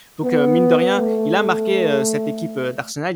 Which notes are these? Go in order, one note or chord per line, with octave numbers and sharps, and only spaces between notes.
B3
A3